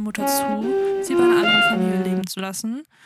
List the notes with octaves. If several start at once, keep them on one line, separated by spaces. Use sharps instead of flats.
C#4
G4
F4
F5
F#3